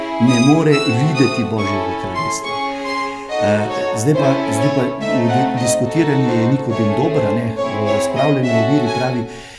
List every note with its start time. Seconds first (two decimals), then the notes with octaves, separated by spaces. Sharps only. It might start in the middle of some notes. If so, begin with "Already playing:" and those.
Already playing: C#4 E4 G#4
0.28 D#6
0.71 A3 C4 F#4 E6
1.15 D#6
1.58 C#4 E4 A4 C#6
2.15 C6
2.43 C#4 G#4 C#6
2.85 C6
3.29 D#4 F#4 A4 D#5
3.71 C#5
4.14 C#4 E4 A4 C5
4.58 C#5
5.00 A3 C4 D#4 E5
5.29 F#5
5.58 D#5
5.86 D#4 F#4 A4
6.28 C5
6.72 A3 C#4 G#4 C#5
7.14 C5
7.57 C4 E4 G#4 C#5
7.86 C#5
8.15 D#5
8.43 C#4 F#4 A4 E5
8.87 G#5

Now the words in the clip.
ne more videti Božjega kraljestva. Eh, zdaj pa, zdaj pa v diskutiranju je Nikodem dobra, ne, v razpravljanju o viri pravi,